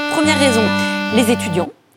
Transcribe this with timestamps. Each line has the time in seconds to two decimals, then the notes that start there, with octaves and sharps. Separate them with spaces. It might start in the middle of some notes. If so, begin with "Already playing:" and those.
Already playing: D4
0.24 G2
0.66 G3
1.10 G2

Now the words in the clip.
Première raison, les étudiants